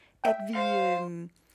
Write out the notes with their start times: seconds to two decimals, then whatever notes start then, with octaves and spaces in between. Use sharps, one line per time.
0.24 E5 G5
0.55 C5 F5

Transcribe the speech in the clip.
at vi, øh,